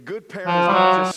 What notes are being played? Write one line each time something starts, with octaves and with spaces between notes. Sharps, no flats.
F3
G3
F#3